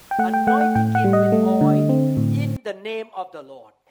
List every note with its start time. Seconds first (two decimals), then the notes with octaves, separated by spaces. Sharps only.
0.11 G5
0.19 A3 F#5
0.34 G5
0.47 A3 F#5
0.61 F#5
0.75 A2 G5
0.95 F#5
1.04 G3
1.13 D#5
1.32 A3
1.61 D3
1.89 C4
2.17 A2